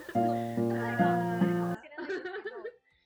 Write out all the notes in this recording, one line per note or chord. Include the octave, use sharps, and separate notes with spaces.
A#2 F5
A#2
F3 F5
F3